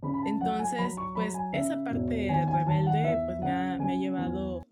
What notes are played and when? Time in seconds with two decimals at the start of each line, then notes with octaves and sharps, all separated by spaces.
0.03 C#3 B5
0.14 B5
0.22 A5
0.41 F#3 F#5
0.59 G#5
0.78 F#3 B5
0.97 C#6
1.15 F#3 B5
1.34 G#5
1.53 C#3 E5
1.91 E1
2.29 D#2 G#5
2.48 G#5
2.67 D#2 A5
2.86 F#5
3.04 E2 E5
3.42 C#3 F#5
3.79 C#3 G#5
4.17 E2